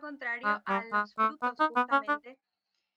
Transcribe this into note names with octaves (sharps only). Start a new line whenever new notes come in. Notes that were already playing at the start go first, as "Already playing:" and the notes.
G#3
G3
G#3
A3
B3
D#4
B3
C#4
D4